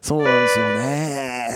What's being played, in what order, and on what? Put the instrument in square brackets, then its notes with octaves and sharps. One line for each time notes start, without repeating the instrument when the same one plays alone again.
[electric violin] B4 D5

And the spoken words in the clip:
そうなんですよね。